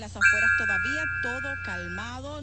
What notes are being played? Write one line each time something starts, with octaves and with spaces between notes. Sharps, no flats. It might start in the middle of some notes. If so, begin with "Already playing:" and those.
F6 G6 G#6 D7 E7